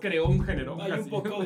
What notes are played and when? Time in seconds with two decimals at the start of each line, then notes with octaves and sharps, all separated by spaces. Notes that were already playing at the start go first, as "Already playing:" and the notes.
0.25 C#3
0.33 E3
0.41 F3
0.49 D#3
0.57 E3